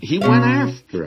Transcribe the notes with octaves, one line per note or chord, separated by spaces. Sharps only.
B2 C#4 F5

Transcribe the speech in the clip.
he went after